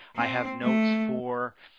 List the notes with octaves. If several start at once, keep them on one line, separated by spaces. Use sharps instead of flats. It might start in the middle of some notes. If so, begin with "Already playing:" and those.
C4
A3